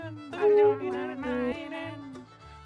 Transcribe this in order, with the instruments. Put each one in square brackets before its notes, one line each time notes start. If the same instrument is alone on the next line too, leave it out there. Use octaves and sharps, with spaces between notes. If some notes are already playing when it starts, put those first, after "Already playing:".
[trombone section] G#4
F#4
B3